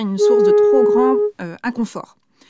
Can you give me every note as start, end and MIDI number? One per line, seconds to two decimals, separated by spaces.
0.19 1.26 68